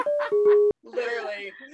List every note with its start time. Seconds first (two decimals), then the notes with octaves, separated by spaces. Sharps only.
0.06 D5
0.32 G#4
0.45 G#4